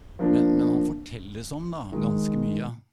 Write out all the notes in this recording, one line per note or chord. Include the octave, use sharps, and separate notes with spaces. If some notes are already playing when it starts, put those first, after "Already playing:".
F3 A#3 D4
D#3 G#3 D#4